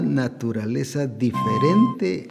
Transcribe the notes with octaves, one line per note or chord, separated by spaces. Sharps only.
C2 C6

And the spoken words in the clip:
naturaleza diferente